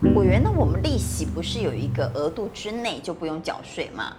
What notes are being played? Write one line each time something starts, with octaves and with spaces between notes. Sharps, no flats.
D#2 G#2 B2 G3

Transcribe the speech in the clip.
委员，那我们利息不是有一个额度之内就不用缴税吗？